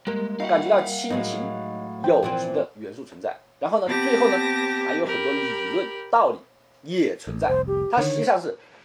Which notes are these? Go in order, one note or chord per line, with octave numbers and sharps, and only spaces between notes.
G3 G#3 A#3 A#4
D#4 E4 F#4 F5 F#5
A2 F#3 G#3 D#4
F3 G5
A#2 E3 C4
B3 C4 G4 A5 D6 A#6
G4 A#4 B5
A1
F1 C2 C5
G4
D3 D#3 C#5